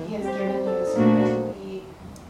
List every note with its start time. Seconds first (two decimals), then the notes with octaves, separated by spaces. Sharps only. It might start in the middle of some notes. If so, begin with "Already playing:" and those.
0.18 G3 C4 G4
0.28 C5
0.38 D5
0.47 C5
0.66 A4
0.86 D#4
0.95 A#2 A3 A#3 D4 F#4